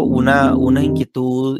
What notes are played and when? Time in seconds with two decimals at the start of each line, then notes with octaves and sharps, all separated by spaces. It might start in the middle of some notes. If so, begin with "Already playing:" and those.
0.01 F2 D3 F3 A#3
0.41 F2 D3 G3 D4
0.80 C3 D#3 G3